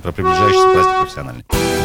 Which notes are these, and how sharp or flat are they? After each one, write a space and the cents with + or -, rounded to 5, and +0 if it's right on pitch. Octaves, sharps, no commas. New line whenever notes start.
F#4 +20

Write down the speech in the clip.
про приближающийся праздник профессиональный.